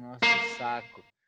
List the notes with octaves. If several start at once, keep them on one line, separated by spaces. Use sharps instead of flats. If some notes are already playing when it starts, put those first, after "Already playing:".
A#3